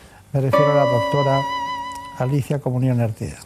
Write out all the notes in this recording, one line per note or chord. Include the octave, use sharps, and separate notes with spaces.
C#4 D5 B5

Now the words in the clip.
Me refiero a la doctora Alicia Comunión Ertida.